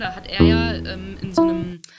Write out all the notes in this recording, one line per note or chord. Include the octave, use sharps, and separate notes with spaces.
F#5
E2
E4